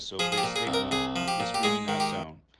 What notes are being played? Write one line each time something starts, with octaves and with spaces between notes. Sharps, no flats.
F3 G#4
G#4
G4
A#2
G#4
C2
A#4
C2 G#4
F3
G4
A#2
G4
G#3 G#4
D#3
G4